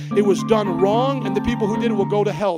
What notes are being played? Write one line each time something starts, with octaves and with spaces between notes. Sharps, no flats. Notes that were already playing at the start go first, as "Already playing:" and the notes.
Already playing: D3
A3 C4 D6
D6
D3 C6
A5
A3 C4 A#5
D6
D3
A3 C4 G5
A5
D3 A#5
A3 C4 A#5
D3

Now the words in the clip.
it was done wrong, and the people who did it will go to hell.